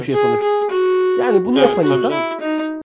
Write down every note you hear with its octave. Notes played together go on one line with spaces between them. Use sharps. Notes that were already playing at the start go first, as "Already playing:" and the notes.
G#4
G#4
F#4
G#4
F#4
E4
D#4